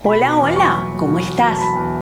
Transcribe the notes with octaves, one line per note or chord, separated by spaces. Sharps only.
B2 B5
B2
D6
E2
F#3 C#6
F#3
F#3
E1
F#3
B2
A5
F#3 B5
E2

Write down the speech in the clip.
Hola, hola, ¿cómo estás?